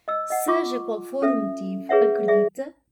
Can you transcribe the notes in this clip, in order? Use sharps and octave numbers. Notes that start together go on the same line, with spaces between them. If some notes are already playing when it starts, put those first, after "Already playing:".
D#5 E6
D#5 F#5
F4 C#6 D6
C#4 A4 E5
G#4 B4 C#5 E5 F#5
G#4 D5 E5